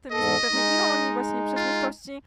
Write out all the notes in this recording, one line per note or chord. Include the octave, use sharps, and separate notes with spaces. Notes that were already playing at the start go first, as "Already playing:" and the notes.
E2 G#2 A4 D#5
G#3 D#4
F4